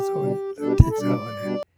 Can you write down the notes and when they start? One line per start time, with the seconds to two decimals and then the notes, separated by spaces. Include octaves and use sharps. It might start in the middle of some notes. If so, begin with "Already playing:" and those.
Already playing: G4
0.18 B2 G3 D4
0.58 B2 G3 D4 A4
0.69 G4
0.79 E4
0.89 A4
0.99 B2 G3 D4 D5
1.41 B2 G3 D4